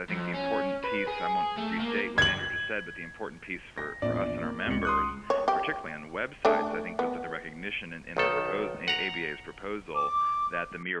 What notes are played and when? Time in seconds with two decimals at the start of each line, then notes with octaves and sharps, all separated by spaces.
0.09 F2
0.34 C#4
0.84 B4
1.08 G#4
1.57 A3
1.80 A#3
2.18 G#6 F#7
3.78 A#6
4.02 A#1 E2 D5
4.41 A#3
4.67 C#2 C#7
4.85 C6 D#6 F#6
5.30 C#5
5.48 G4
6.45 A3 D4 G#4
6.99 B3
8.17 B1 D#3 A4
8.88 F#5 A#5
9.95 D6